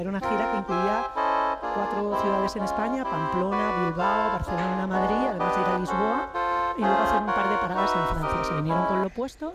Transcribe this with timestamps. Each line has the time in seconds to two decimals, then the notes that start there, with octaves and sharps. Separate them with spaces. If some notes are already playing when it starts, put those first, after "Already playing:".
0.21 C4 F4 A#4
0.68 G4 C5 E5 G#5
1.15 C#4 E4 A4 C5 D#5
1.62 A#3 D4 F4 G#4
2.09 G#3 C4 E4 G4 C5
2.57 G#3 C#4 F4
3.04 C4 E4 G4 C5
3.51 F#4 B4 D5
3.98 E4 A4 C5 F5
4.46 D4 F4 G#4
4.92 G#3 B3 D4 F#4
5.39 B3 D4 G4 B4 D#5
5.87 C#4 F#4 A4 C5
6.34 F4 A4 C5
6.81 A3 C#4 F4 G#4 C5
7.27 F4 A#4 C#5 F#5
7.74 D#4 F#4 B4 E5
8.22 C4 D#4 G4 A#4 D#5
8.69 G#3 C#4 E4